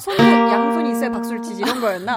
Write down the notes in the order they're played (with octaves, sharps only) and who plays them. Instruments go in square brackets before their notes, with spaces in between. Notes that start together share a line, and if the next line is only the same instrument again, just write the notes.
[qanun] A#3 G4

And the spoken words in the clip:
손도 양손이 있어야 박수를 치지 이런 거였나?